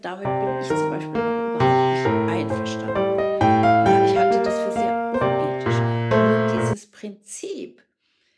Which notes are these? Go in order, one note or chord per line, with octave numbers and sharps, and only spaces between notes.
C3 D5
C5
D#3 A#4
A#3
C3
A2 A#4
A2 C5
C5
G3 D5
D#5
A2 G5
F5
G3 G5
F5
A#3
D#5
A#3 F5
C5
C3 D5
A#2
A3 C5
A#2